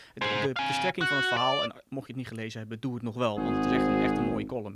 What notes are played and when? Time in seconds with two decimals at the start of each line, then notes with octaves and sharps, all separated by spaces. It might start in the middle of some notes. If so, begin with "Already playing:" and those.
0.22 G#4 C5
0.56 F5 G#5
1.01 F#4
1.37 D5
3.37 G#1 C4 F#4 G#4